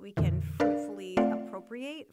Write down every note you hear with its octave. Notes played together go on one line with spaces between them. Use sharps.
F2 A#2 D3 E3
D4 A#4 B4 D5 F5
A3 C4 F4 D5 F5 F#5